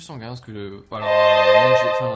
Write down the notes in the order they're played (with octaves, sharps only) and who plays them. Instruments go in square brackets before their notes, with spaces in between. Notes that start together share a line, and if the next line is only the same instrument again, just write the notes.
[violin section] C5 D#5 A5